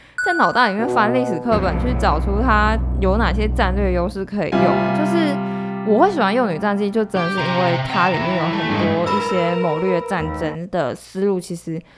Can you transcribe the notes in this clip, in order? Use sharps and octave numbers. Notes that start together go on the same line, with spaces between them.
F#6
B2
B1 F2 A2 C3
C3 G3 F4 E5 G#5
G4
C3 A#5
G5 A#5
E3
A3
G2 G#3
A#4 B4 B5 E6
D#2